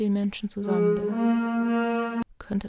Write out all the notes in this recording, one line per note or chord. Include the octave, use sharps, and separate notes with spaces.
G#3
A#3
A#3